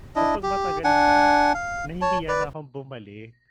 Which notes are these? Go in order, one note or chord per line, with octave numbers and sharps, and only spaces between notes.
D4 E4 D#5
G4
D4 F#5 G#5
F5
C#5 A5
B4 D5